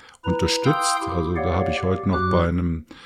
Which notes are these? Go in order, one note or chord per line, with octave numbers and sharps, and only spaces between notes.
E4 B4 A#5
F5 G5 C6 D#6 E6 G6
E4 G4
G4 C#5 D5 F5 F#5
G4
F#2 F#3 F#4 G4 D6 F#6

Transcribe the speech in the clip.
unterstützt. Also da habe ich heute noch bei einem